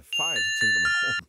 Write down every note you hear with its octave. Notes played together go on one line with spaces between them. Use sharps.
F7
A6
A6
F6